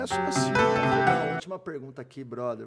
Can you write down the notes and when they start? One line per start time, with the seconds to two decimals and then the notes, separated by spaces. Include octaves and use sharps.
0.10 F#3 G4
0.36 C3
0.55 B4
0.59 A3 A4
0.76 A4
0.83 C3
0.92 G4
1.07 E3 F#5